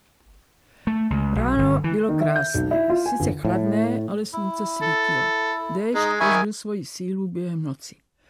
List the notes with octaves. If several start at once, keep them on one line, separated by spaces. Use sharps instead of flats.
A3
C#2
B1
G1
E3
D#3
E5
G6
B1
E4
F4
G#5
G1
A2
E4
A4
G#3 D#4
D#3 A#4 E5 G#5 B5 C#6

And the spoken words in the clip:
Ráno bylo krásné, sice chladné, ale slunce svítilo. Déšť pozbil svoji sílu během noci.